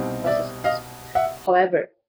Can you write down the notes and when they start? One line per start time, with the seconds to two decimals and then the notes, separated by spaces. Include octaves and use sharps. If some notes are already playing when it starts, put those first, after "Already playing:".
Already playing: C2 B2 G3 C4 D#4
0.26 D5 E5
0.64 D#5 F5
1.15 E5 F#5